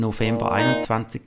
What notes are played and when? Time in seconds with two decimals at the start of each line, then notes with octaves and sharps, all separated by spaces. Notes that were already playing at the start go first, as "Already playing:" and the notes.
0.21 A#2
0.57 D#4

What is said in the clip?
November 21,